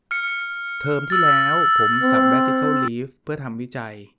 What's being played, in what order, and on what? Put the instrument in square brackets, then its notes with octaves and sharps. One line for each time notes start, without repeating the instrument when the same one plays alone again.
[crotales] F6 C#7
E6 A6
[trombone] C4